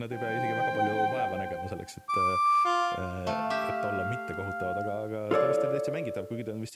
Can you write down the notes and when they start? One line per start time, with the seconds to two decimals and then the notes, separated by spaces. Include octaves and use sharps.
0.15 C5 G5
2.09 D6
2.65 F4
3.27 A3 F5
3.50 G4 E5
5.31 F4 A4 C#5 D5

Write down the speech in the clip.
nad ei pea isegi väga palju vaeva nägema selleks, et äh, et olla mitte kohutavad, aga, aga ta vist oli täitsa mängitav, kuigi ta on vist